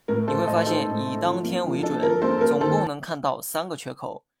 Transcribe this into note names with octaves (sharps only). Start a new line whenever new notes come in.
A2 A#4
A3 A4 C5
A2 C5 D#5
D#4 A4 C5
A2
A3
F3
A#3
F3
D4 A4
F3 A#4
A#3 A4 C5
A#3 A#4
D#3 A4 C5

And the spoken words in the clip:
你会发现，以当天为准，总共能看到三个缺口，